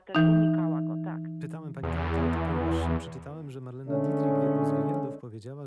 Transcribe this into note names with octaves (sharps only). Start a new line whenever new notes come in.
E3 D#4
E2
D3 G#3 A3 C#4